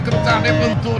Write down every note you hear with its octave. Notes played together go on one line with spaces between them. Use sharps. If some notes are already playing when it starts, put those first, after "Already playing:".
G#2
D#3
D#3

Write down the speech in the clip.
cruzar, levantou